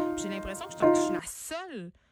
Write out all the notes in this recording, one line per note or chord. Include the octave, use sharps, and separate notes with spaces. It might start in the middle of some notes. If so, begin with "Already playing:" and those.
Already playing: D#4 F4
D#4 F4